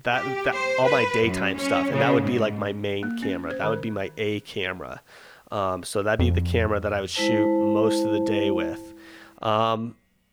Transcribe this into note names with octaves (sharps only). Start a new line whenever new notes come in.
G4
C5
B4
F#2
C#4
C#3
G#2
A#3
C#4
C5
D#3
F2
G#3 E4 C5 A5